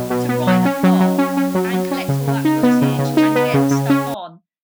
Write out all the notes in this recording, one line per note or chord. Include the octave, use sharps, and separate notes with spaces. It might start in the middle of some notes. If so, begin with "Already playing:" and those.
Already playing: B2 F#3
B2
B3
F#3
C#4
F#3
F#3
C#4
C#4
F#3
F#3
C#4
C#3
C#3
D#4
B3
C#3
C#3
D#4
B3
C#3
C#3
C#4